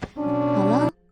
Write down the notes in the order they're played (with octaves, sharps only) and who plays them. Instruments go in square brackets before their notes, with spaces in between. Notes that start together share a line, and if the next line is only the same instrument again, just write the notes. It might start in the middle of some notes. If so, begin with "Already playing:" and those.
[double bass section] B2 F#3 C#4 [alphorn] D4